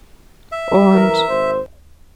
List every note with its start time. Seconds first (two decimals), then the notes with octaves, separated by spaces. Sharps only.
0.52 E5
0.94 E3 A#4
1.29 G#1 C5